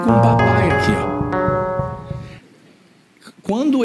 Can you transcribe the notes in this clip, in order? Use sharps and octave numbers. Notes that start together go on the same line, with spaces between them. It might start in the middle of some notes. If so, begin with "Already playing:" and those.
Already playing: F3
A#2
F#2 G#4
F#3 G#4
G2
F#3